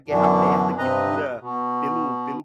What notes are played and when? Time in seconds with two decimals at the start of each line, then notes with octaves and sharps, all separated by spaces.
0.08 F#2 B2 D3 E3 D4
0.78 G2 C3 C4 B4 D#5 A#5
1.40 B2